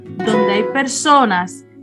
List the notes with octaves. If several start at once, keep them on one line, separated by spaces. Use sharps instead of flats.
F#3 F4 F#4 B4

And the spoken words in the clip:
donde hay personas